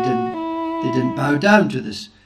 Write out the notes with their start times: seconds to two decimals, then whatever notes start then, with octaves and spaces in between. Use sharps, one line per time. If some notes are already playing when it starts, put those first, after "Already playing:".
Already playing: F#4
0.38 E4